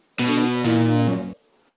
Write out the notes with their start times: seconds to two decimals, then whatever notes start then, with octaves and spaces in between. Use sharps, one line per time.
0.19 B2
0.64 A#2
1.08 F#2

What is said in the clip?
tú,